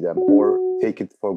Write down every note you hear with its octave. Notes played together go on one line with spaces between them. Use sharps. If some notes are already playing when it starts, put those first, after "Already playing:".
F#4
D4
F#4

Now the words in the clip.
them or take it for